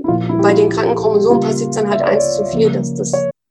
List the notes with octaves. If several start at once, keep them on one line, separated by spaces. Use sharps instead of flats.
E4
A#2 F3 A#3 F4
E4
G4
F4
G4
A4
G4
G4
C#3 G3 A#3 F4
E5
D5
C#5
D5
C#3 F3 A#3
C#5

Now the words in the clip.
bei den kranken Chromosomen passiert es dann halt 1 zu 4, dass das